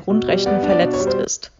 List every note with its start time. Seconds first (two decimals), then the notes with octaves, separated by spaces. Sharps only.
0.10 B2
0.28 G3
0.46 B3 D5
0.63 D4
0.70 D5
0.81 B2
0.94 C#5
1.00 G3
1.07 C5